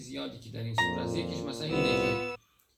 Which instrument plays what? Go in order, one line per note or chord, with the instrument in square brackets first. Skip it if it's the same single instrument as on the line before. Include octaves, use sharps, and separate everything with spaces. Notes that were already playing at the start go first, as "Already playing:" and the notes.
[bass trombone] F2 [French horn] A#2 [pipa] A#5
[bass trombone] C2 [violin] B3 E6 [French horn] F4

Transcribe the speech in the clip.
زیادی که در این سوره است. یکیش مثلا اینه که